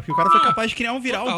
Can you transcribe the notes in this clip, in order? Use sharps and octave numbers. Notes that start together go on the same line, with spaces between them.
B5
D6
E6